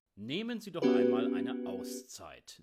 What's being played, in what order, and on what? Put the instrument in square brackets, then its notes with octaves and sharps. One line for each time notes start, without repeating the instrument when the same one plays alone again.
[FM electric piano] B3 C#4 F#4 G4 B4